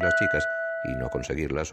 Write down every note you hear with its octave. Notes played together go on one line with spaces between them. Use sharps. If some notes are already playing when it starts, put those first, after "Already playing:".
E5 F#6